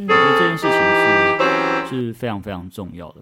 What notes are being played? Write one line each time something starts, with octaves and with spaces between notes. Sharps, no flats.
C4 C#4 G#4 A4
E3 D#4 G4
E3 F#3 C4 C#4 G4